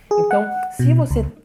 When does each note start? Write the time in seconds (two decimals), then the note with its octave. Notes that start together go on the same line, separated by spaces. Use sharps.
0.11 G#4
0.31 F#5
0.79 B2
1.11 C#2